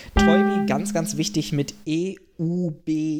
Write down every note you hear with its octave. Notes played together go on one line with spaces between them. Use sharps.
G#3 G4